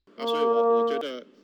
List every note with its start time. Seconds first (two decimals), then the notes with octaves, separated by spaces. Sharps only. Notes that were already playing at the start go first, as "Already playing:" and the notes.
0.20 A#3
0.55 A#3